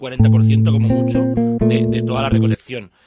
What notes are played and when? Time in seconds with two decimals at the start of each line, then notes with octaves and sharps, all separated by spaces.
0.19 A2
0.90 A#2 C4
1.15 C4
1.37 A#3
1.61 A#2 A3
2.32 A2